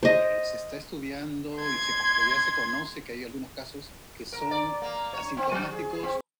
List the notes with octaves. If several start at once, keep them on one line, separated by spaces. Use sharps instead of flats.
C5 D#5
C6 G#6
A#4
D5
A#3
C#5
C4
F#3
G#4
G#4
C4